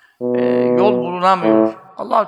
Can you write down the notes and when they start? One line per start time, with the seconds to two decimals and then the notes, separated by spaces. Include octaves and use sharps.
0.23 B2
1.43 A2